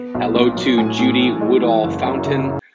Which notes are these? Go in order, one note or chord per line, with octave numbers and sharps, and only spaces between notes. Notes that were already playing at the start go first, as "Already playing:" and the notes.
Already playing: B3
B1
A#2
F#3
A2 G#5
A2
E3
G#3
E3
F#1
F#2
C#3